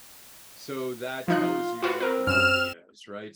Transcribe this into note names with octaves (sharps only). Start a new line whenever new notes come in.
F3 D#4 F4 F#6
F4 F#4 B4
C4 A#4 B4
F#2 F6 E7